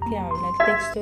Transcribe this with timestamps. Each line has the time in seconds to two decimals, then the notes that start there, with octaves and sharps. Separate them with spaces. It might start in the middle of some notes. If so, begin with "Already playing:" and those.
0.02 A#3 A#5
0.31 C6
0.60 E5 G#6 B6